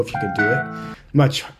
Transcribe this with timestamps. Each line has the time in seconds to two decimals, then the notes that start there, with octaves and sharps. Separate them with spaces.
0.14 F5 G5
0.38 A2 E3 A3 E5 F#5